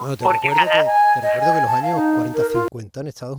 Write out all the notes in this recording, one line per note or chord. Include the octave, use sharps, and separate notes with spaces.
A5
A#5
D#5
G#5
D#5
G#5
G#5
A5
F5
D#4
A#4
F4